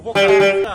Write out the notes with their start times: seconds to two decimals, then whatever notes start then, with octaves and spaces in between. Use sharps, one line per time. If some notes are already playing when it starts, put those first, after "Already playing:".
0.15 G3
0.28 G#3
0.40 G3